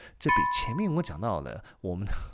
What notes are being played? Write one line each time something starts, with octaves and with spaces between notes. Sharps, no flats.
B5 C6 A6 C#7 D#7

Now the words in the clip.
这比前面我讲到了我们